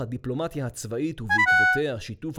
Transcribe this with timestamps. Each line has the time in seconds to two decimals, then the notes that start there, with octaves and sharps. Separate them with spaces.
1.30 G#5
1.38 B5
1.46 F#5